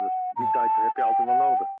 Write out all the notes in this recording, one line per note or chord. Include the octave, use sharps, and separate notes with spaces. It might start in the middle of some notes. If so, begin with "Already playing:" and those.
Already playing: F#5
A#5
A5
G5
F#5
G5